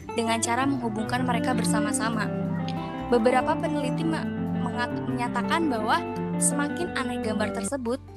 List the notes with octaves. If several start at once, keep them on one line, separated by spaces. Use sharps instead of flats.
A4
E4
F4
B2
B2
B3
F3
D4
F3
D4
C4
E2
G3
E2
C4
E4
C4
A2
D4
E2
D4
E2
A3
A3
F2
A3
D4
C3
C3
G3
A4
B3
F4
A4
F3
D4
B3
B3
B3
B3
G2
G3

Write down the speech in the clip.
dengan cara menghubungkan mereka bersama-sama. Beberapa peneliti menyatakan bahwa semakin aneh gambar tersebut,